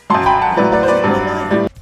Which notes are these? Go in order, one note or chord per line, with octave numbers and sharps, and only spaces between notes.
F#2 F#3 A5 C6
G5 B5
F#5 A5
A2 F#3 B4 D5
B4 D5
C5
B4 D5
G2 F#3
A2 G3